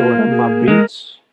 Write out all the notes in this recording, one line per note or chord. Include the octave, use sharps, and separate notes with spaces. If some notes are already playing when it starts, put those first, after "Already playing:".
Already playing: A#3 F4
G#4
G#3 A#4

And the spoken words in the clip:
o era más beats?